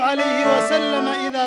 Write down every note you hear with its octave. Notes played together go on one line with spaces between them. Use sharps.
D4 D5 E5
A3
A3
F#4